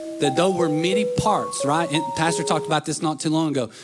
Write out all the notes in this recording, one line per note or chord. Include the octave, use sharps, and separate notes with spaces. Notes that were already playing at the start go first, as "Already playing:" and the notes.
Already playing: E4 D#5
G5
B4
B4
C#6
C#5
A#5
G#4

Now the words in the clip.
that though we're many parts, right? And Pastor talked about this not too long ago.